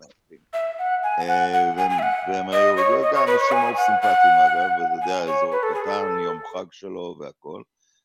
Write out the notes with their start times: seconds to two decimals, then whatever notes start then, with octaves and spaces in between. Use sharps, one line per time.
0.53 E5
0.78 F#5
1.03 G#5
1.28 F#5
1.53 F#5
1.78 G#5
1.90 G#5
1.99 E5
2.02 F#5
2.52 D#5
2.77 C#5
3.02 D#5
3.15 C#5
3.27 B4
3.40 C#5
3.52 G#5
3.77 F#5
4.02 F#5
5.02 G#5
5.26 C#5
5.52 B4
5.63 A4
5.74 G#4
5.85 A4